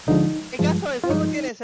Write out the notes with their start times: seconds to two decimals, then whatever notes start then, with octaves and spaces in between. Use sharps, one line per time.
0.07 D2 D3 F3 G#3 D#4
0.59 G2 F3 G#3
1.04 F4
1.10 G2 F3 G#3 D#4